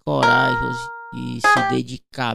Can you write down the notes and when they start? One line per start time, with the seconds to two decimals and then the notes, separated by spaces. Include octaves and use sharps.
0.23 A#4
1.44 G#4
1.57 G4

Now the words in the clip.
coragem e se dedicar